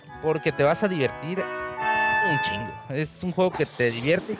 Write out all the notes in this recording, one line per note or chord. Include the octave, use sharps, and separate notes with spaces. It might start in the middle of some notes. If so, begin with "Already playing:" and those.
B3 F#4 G#5
A3 C#4 E4
B3 D#4 F#4
B3 D#4 F#4
A3 D#4 F#4 A5
G#3 B3 D#4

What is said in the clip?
porque te vas a divertir un chingo. Es un juego que te divierte.